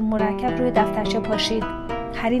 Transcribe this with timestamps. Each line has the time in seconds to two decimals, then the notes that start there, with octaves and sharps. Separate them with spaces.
0.19 G3
0.48 E3
0.76 G3 E4 E5
1.05 G3
1.24 E5
1.32 D#4 E4 D#5
1.61 B3 E4 B4
1.89 A#3 E4 A#4